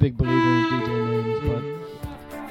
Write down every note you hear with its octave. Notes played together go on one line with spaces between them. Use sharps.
E4
A4